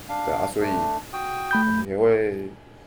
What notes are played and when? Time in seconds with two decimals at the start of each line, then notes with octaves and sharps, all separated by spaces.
0.09 D4 F5
0.61 A3 D4
1.13 F#4 G5 D#6
1.51 A3 B5 G6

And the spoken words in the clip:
对啊，所以。我们也会